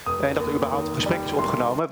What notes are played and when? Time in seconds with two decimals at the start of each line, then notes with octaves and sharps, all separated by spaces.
0.06 F1 D#6
0.40 D#2
0.73 D#3
1.06 G3
1.38 C2 C6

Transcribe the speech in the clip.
en dat er überhaupt een gesprek is opgenomen.